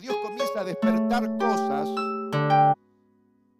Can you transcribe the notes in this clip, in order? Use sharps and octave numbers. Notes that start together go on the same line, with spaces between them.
G#4
C#5
A3
G4
E6
D3
G5